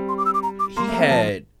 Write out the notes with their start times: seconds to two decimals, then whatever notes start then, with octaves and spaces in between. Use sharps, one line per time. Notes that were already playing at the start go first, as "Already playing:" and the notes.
Already playing: G3 C4
0.09 C6
0.18 D6
0.26 E6
0.34 D6
0.43 A#5
0.59 D6
0.77 A#3 C6
0.88 A3
0.93 A#5
0.99 C4
1.10 F3 A5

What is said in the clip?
he had